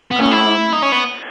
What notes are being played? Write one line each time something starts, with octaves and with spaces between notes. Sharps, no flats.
B3
C#4
E4
D#4
C#4
B3